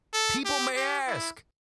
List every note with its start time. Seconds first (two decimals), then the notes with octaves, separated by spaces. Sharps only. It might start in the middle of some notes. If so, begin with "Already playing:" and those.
0.13 A4
0.45 G4
0.76 G4
1.07 E4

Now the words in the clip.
People may ask.